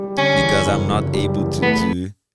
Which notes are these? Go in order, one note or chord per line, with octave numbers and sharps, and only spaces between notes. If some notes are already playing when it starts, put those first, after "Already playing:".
Already playing: G3
D3 C#4
E2
F#1
F#1
G3
E2
A3 B3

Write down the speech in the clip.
because i'm not able to do